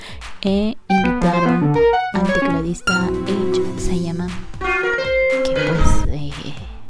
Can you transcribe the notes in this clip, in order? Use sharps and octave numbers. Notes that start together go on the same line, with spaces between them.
G5
B3
F3
C5
B3
D3
A#4
F#5
G3
C#5
C#4
F#2 A#2 F3 C4 E4 F#4 F6
F4 F#4
A#4
C5
C4
D3 A#4 B4
G#3 D#4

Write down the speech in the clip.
E invitaron al tecladista H. Sayama, que pues, eh,